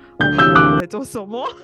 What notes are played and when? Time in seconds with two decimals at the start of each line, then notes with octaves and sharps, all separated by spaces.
0.20 D2 G6
0.38 C3 E3 E6 G6
0.55 D2 D6 F#6